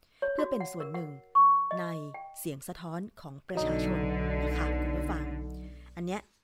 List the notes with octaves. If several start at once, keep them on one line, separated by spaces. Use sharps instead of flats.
C#5
F#4
F#5
A#4
F#5
C#6
D#5
G5
B1 D3 F#3 D#4